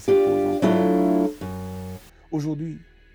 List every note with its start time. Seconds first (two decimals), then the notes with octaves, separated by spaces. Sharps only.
0.08 D4 F4 G4
0.62 F#3 A3 D4 E4 F4 A4
1.41 F#2